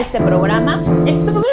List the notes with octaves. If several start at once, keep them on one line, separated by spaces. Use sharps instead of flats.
E2 D3 F3 E4
E4
E2 D3 F3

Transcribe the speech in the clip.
este programa, estuve